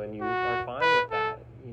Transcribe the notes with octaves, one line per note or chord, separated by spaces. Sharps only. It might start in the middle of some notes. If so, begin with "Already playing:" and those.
F#4
B4
A4